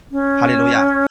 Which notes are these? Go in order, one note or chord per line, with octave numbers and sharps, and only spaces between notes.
C#4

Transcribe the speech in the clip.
哈利路亚！